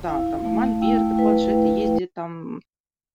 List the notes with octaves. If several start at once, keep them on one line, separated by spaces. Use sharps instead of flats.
E4 F5
E4
A3
A3
E4 G5
A3
E4 B4